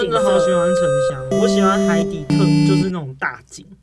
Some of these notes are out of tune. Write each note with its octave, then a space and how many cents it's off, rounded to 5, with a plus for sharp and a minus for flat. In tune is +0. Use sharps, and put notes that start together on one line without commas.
C5 -5 D#6 +0
G3 +10 G4 +0 E5 +0
D#3 +0 F#3 -5 D4 -15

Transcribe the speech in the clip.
我真的好喜欢沉香，我喜欢海底特就是那种大景。